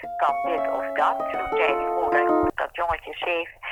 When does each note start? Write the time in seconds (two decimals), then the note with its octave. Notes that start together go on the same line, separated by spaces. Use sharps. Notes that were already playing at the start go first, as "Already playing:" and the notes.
0.03 F5
0.29 C#6
0.44 C#4
0.58 E5
0.98 G5
1.20 D#5
1.34 F#5
1.52 A4
1.69 F4
2.12 F4
2.29 D#4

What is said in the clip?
kan dit of dat? Toen zei die moeder, dat jongetje zeven,